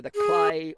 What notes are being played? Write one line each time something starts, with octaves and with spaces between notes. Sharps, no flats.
G#4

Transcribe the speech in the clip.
the clay